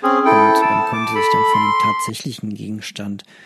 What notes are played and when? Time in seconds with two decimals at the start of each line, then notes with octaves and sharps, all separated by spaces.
0.03 C4 C#4 G#4
0.25 E4 A4 G5
0.62 A5
0.93 D6
1.15 A4 B5
1.53 C6